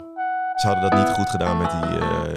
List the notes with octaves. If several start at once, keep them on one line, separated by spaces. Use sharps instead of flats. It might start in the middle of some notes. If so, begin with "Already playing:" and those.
Already playing: E4
F#5
F#5
B3 E4
A3
E3 E5
F#3
A3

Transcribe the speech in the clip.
ze hadden dat niet goed gedaan met die,